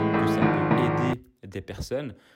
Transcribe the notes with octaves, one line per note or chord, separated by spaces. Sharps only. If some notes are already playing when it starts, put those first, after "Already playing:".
Already playing: A1 A2 G#3
A1 A2 G#3
G#1 G#2 F3
G#1 G#2 F3